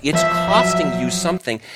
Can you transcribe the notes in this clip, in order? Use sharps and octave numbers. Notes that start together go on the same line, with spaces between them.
F3 E5
F#3 E5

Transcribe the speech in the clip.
It's costing you something.